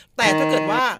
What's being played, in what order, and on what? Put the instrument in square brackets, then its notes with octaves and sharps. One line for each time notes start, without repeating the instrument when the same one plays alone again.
[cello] D#3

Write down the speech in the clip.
แต่ถ้าเกิดว่า